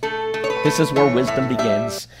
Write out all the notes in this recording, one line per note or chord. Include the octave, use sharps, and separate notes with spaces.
A3 A4
A3
C#5
B4
A3
E3 C#5
A2 E5
G3 E5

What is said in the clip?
This is where wisdom begins.